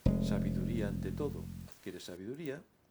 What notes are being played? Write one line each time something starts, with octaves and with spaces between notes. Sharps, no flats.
F1 G#3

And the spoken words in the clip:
sabiduría ante todo, adquiere sabiduría,